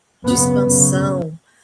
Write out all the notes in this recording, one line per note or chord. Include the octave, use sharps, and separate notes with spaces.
F#2 C#3 B3
F#2 C#3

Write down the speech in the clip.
de expansão,